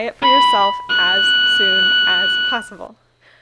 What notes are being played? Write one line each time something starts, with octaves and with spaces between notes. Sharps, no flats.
B5
F#6